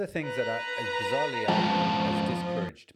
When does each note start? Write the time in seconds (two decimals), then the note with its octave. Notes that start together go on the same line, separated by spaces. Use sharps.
0.23 B4 A#5
1.48 F2 G#2 F3 A5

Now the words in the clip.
the things that I, as bizarrely, I, has discouraged